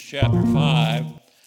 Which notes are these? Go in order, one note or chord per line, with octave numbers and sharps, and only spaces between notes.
A#2
F3
A#3
D#3